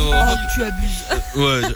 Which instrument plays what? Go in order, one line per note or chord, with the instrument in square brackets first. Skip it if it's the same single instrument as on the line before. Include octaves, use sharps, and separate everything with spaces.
[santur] F#5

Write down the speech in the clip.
on va Oh, tu abuses. Ouais,